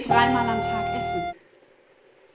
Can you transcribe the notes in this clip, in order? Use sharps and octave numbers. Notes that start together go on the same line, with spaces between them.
D#1 F5 G5